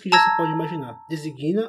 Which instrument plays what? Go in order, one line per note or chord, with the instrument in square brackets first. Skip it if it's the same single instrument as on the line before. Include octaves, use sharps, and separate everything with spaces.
[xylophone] A5 A#5 E6 G#6 A#6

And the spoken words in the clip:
que já se pode imaginar. Designa